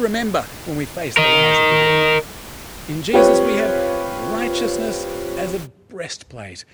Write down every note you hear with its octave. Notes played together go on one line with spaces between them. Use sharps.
A#4 D#5
C4 F4 G4 B4 C#5